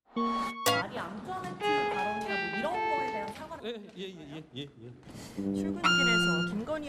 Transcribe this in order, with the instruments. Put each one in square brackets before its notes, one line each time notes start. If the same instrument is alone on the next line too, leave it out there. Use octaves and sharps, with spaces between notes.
[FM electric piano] A#3 [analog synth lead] C#6
[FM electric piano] A2 B4 [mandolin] C#4 F5
[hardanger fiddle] G#4
G#5
G4
A4
[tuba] G2
[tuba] F3 [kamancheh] F6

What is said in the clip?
마리 앙투아네트 발언이나 뭐 이런 거에 대한 사과를 예예예 예 예. 출근길에서 김건희